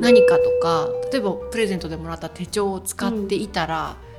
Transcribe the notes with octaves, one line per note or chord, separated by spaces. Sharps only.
B4 E7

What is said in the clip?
何かとか、例えばプレゼントでもらった手帳を使っていたら、